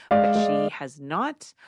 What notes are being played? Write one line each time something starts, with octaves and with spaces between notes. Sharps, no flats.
G#3 D5 F5
G#3